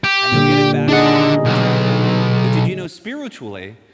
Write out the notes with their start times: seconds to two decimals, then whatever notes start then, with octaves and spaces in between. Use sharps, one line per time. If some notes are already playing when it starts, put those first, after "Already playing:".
0.04 G4
0.32 A#2 D3 G3
0.88 D4 D#4 G#4 D#5 F#5
1.45 B1